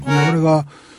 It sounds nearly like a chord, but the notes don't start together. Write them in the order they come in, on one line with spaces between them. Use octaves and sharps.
C#4 A#4 F#4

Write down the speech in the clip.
ほんで俺が